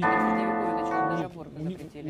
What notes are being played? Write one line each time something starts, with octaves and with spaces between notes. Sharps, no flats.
A2 F3 B3 D4
F#4